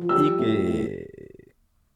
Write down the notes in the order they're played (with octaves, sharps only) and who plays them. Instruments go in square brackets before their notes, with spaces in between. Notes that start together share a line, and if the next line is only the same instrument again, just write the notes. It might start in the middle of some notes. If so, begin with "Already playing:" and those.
Already playing: [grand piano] F3
G3 E6
A2
A2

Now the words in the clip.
ikke... Øh,